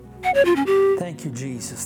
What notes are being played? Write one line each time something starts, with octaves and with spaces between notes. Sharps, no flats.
F#5
C#5
F4
C#4
G4